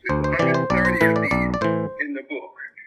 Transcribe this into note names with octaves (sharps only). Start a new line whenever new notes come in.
D2 C5
C5
C3 E3 D5
C5
B1 D5
C5
A2 E3 B4
D5
B1 D5
D5
A2 E3 C5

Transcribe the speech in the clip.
There's 130 of these in the book,